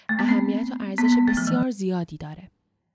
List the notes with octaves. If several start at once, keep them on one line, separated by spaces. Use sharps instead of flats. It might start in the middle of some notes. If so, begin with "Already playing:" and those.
A3
B3
C4
B3
B3
A3
F3
E3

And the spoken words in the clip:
اهمیت و ارزش بسیار زیادی داره.